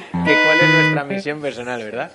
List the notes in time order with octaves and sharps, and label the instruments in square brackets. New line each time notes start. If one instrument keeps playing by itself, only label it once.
[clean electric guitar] F2
[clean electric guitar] D#4 [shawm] B4
[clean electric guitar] D#3
G3